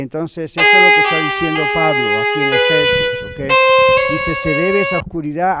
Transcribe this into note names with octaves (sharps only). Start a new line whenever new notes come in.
G#4
G4
G#4
B4
C5
C#5
C#5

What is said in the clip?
entonces esto es lo que está diciendo Pablo aquí en Efesios, ¿ok? Dice, se debe esa oscuridad